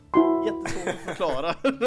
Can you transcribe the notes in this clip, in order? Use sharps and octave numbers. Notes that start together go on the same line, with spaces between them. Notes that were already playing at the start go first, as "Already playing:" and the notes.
E4 F#4 C6